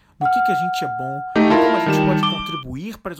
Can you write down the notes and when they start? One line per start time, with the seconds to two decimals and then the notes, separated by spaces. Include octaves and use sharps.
0.21 F#5 F6
1.35 A3 D#4 G4
1.50 E4 F4 A#4 A5
1.86 D#3 G3 E7
2.23 D6 G7